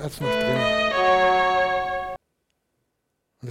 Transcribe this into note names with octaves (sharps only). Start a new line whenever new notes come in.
A3 B4
D#5
F#3 C#5